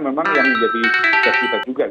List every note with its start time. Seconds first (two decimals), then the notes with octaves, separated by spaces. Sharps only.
0.25 G3 E6
0.35 E4
0.40 G4 G6
0.55 E6
0.69 E6
0.83 F#4 G6
0.94 F#4
0.99 E4 E6
1.13 G4 A5
1.23 F#4
1.28 G6
1.34 G4
1.43 F#7